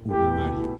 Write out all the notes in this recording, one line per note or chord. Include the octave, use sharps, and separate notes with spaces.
A2 A3 G4
B2 B3
E3 E4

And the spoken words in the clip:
Hugo Mario.